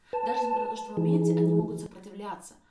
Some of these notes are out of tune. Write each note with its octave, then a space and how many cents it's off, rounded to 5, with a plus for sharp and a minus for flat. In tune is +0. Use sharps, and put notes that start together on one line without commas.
B4 +0 A5 +0
E3 +30 D#4 +35 G#4 +0